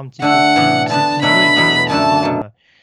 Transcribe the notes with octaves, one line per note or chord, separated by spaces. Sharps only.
D3 A3 D4 F#5
A2 E3 B3 D4
D3 B3 D4 A5
B2 F#3 A3 D4 B5
E2 B2 F#3 B3
F#2 D3 A3 D4 A5
B2 F#3